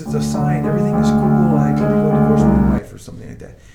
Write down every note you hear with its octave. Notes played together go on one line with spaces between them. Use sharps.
D2
D3
G#3
D2
D2
D3
G#3
D2
C2